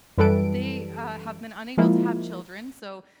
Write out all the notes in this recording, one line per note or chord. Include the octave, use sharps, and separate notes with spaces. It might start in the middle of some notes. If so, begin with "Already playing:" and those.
F#2 E3 G3 A4 B4 D7
F3 G#3 A#3 E4 F4